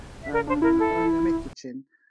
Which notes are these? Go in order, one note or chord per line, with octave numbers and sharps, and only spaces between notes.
E5
A#4 D5
D4 C5
E4 A#4
A4